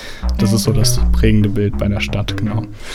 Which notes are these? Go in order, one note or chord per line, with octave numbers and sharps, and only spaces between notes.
B1
G3
C#3
B2
A#1
G2
C#2
D#1
G2
G#2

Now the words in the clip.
das ist so das prägende Bild bei der Stadt, genau.